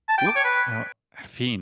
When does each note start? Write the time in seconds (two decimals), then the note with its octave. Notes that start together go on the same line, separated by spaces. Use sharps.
0.09 A5
0.18 G5
0.27 D6
0.36 C#5
0.44 B4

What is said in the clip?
Nå? No? Han er fin.